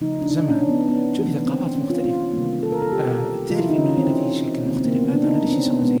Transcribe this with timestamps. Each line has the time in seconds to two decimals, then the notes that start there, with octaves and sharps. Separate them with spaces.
0.01 C#3 F3 A3 D#4
0.22 D4
0.30 D#4
0.40 D4
0.49 C#4
0.59 D4
0.69 B3
0.89 B3
1.17 C3 E3 A3
1.46 C4
1.75 C#4
1.90 F4
2.05 F4
2.33 C3 D#3 G3 A#3
2.63 A4
2.72 A#4
2.82 A4
2.92 G4
3.50 C3 E3 G3 F4
3.59 E4
3.70 D#4
3.78 C#4
3.89 C#4
3.97 C4
4.08 C#4
4.65 C3 D#3 F#3 A#3 C4
4.76 C4
4.85 A#3
4.95 B3
5.04 C4
5.14 D4
5.24 D#4
5.48 C4
5.53 C#4
5.67 B3
5.82 G#3 B3